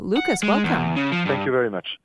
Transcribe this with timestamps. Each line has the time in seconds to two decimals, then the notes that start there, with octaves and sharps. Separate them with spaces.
0.17 F#5
0.43 G#3
0.64 E2
0.96 C#3
1.12 F3
1.26 G2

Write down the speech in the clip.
Lucas, welcome. Thank you very much.